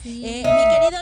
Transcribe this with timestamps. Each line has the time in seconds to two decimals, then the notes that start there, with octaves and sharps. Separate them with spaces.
0.44 D#4 E5